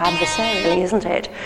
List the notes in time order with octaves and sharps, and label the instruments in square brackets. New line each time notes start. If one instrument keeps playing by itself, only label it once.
[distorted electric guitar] D#4